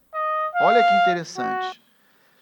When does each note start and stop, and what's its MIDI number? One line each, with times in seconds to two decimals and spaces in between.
0.14 0.47 75
0.55 1.13 77
1.37 1.70 66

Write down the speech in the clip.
Olha que interessante.